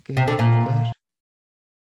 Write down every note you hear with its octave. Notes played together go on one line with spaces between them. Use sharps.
C3
D3
A#2